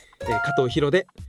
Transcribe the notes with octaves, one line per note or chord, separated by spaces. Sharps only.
C#5
A#5
F5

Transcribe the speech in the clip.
えー加藤博で